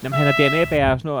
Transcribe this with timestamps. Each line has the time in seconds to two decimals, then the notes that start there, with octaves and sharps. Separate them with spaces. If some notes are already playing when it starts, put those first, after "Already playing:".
0.13 E5